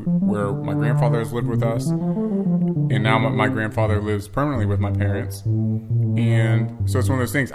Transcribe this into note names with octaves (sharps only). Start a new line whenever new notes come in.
F3
G3
C3
D3
C3
A#2
C3
C3
E3
F3
A3
G3
F3
F3
D3
C3
C3
C3
A2
G2
G2
A2
A#2
A2
A#2
G2